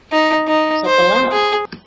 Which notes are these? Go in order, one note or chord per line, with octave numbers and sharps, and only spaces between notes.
D#4
D#4
C5
G#4